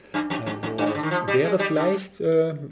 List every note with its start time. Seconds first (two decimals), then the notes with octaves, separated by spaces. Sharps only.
0.14 F#2
0.30 F2
0.46 F2
0.63 F2
0.78 G2
0.86 G#2
0.95 D3
1.03 D#3
1.11 F3
1.28 G3
1.44 G#3
1.59 G3
1.76 D3